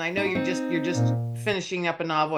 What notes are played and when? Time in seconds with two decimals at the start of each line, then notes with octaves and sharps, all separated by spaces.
0.17 D#4
0.26 F#4
0.35 C4 D#4
0.94 A#2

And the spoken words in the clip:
I know you're just you're just finishing up a novel.